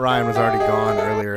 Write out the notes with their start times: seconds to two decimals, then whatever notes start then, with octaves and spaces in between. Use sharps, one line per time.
0.10 G#4 F5
0.35 G4 E5
0.60 G#4 D#5
0.86 G#4 E5
0.98 A4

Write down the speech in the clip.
Ryan was already gone earlier